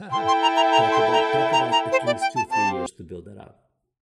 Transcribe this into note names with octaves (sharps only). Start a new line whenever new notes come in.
E4 A4 E5 G5 C6
C6
A#5
A#5
A#5
C6
A#5
A#5
A#5
C5
D5
G5
A5
C4 G4 C5 F5 A5